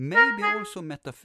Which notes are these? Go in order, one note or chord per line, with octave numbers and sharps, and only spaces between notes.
A#4
G#4